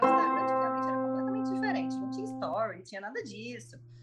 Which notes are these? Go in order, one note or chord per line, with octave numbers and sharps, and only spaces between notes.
C4 C5